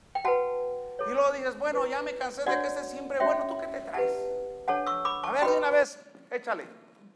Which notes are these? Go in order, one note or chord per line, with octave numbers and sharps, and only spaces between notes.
G5
F#4 B4 F#5 A5
E4 A4 C#5
E4 B4
D4 F#4 C#5 D5 F#5
C#4 F#4 C#5 E5 G5
E4 G4 B4 F#5 A5
D4 A4 C#5 F#5 A5
C#6 E6
B5 D6
A5 C#6
F#4 B4 G5 B5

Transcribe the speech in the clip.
Y luego dices, bueno, ya me cansé de que esté siempre, bueno, ¿tú qué te traes? A ver, de una vez, échale.